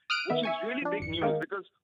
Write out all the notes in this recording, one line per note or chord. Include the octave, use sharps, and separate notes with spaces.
D#6 F6 F#6 D7
D#3 B3 E5
E5 G#5 C#6
F3 D4
G#1 F2 C#7
D#3 G#3 A#3 D#4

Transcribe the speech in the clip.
which is really big news because